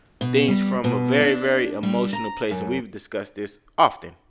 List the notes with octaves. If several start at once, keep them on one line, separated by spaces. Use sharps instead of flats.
B2
G3
B2
D4
G3
A#5
F#2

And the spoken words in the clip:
things from a very, very emotional place, and we've discussed this often.